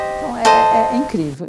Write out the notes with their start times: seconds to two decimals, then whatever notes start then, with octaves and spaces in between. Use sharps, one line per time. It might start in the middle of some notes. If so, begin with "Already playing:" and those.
Already playing: G4 C5 D#5
0.45 A4 C5 D#5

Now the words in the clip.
Então, é, é, é incrível.